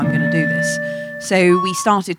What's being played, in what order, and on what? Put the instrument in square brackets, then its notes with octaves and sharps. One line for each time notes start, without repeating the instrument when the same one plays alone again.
[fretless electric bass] C#3 E3 A#3 [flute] D5
[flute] C#6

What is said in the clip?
I'm going to do this. So we started